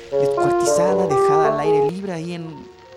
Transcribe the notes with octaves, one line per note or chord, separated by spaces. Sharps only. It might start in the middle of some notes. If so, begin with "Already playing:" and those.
C#3
F4
D3
G2
G4
A3
G#4